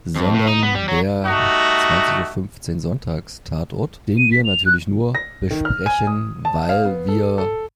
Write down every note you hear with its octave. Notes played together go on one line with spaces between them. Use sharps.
F2
A2
D#4
B3
G3
F#3
G3 A3 D#4 F#4
D#7
B6
F7
F#6
A#6
D#3
F6
G#5
D#6
A5
F5
B3
A4
A4